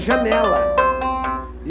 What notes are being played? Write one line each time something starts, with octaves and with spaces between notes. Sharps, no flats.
C4 D#5
C3 D#5
D5
F3
C3 C5
C4
C3